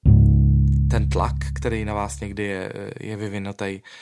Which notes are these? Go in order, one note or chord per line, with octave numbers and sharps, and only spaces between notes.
C#2 G#2